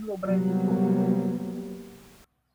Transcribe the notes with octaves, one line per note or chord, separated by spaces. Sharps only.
C3 F#3 G3 A#3 B3